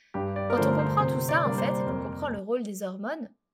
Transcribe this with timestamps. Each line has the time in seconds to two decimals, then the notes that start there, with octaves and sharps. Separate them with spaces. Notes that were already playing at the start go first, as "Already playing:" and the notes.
0.14 G2 G4
0.36 D5
0.50 A#4
0.57 D3 F3 A3 C5
0.79 C5
1.00 C3 C5
1.29 D5
1.44 G3 A#3 D4
1.52 A#4
1.58 C5
1.86 F2 A#4